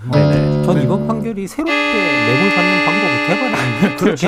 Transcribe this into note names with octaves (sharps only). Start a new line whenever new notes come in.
D2
D4 G#4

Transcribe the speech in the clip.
뭐. 네네. 전 네. 이번 판결이 새롭게 뇌물 받는 방법을 개발해 준, 그렇죠.